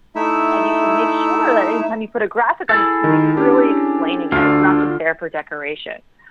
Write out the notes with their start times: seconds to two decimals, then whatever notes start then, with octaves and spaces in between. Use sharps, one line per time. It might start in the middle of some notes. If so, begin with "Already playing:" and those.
0.16 A3 D#4 E4 E5
2.69 E4 G#4 A4
3.04 D#3
3.37 C#4 D4 G4
4.32 D2 D3 D4 F4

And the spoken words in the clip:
And you should make sure that anytime you put a graphic on the screen that you're really explaining it. It's not just there for decoration